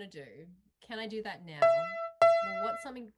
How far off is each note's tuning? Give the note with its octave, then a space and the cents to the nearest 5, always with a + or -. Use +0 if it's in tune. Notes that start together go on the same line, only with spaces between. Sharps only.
E5 +15
E5 +25